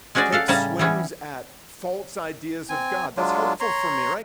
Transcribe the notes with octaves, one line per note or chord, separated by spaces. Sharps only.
G#3 C#4 F#4 G#4 D5
A4 F5 F#5
A2 C#3 G3 C#4 A5 A#5
E3 G3 B3 C#4
C4 G#5
F#3 G#3 D4 F4
C#5 A#5 C6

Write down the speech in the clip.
takes swings at false ideas of God. That's helpful for me, right?